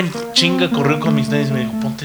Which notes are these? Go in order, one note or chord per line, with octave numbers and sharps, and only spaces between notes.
A#3
C4
A#3
A3
A3
A3
A3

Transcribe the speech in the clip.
en chinga corrió con mis tenis y me dijo, ponte